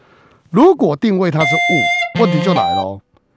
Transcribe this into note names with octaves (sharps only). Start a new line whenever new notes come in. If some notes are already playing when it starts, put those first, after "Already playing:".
F5
F3
G5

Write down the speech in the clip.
如果定位它是物，问题就来了，